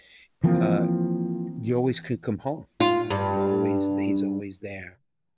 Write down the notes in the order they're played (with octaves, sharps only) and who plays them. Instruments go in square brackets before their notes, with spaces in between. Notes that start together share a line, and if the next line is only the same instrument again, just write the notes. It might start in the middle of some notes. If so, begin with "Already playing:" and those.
[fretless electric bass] E3 F3 A#3 C4
[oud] F4
G2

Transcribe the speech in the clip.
uh, you always can come home. You always, he's always there.